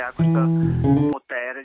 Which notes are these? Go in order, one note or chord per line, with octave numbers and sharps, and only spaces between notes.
E3
E1
C#3
D3